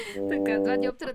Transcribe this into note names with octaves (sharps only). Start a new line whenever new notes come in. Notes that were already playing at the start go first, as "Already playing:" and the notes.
G2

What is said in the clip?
Така, два диоптера